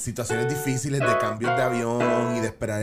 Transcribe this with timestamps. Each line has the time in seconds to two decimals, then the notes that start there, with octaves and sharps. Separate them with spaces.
0.29 F#4 A4
1.00 F#4 B4 C#5 D#5 E5
1.44 F#4 A#4 C5 F5
2.00 B2 A3 E4 B4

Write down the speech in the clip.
situaciones difíciles de cambios de avión y de esperar